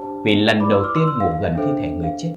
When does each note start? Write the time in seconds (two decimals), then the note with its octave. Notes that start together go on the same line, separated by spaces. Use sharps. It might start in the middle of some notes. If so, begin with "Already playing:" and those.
Already playing: D4 G4 C5 A5
0.60 E4 B4 D5 B5 D6
0.72 C6 E6
0.84 D6 F6
0.96 C6 E6
1.08 C6 E6
1.20 F5
1.31 F5
1.44 E5
1.55 D4 A4 C5
2.03 F5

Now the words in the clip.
Vì lần đầu tiên ngủ gần thi thể người chết